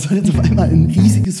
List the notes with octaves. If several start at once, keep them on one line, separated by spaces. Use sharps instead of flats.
G#3
E2 B2 A#3
G#2 B3